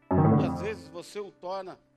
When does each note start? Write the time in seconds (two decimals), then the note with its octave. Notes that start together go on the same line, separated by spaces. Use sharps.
0.11 F#2
0.18 D#3
0.24 A2
0.31 D3
0.38 F2